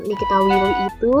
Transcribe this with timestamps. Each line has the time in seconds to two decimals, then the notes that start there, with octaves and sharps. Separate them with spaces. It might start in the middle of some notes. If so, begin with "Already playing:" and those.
0.16 B5
0.50 F#5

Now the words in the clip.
Nikita Willy itu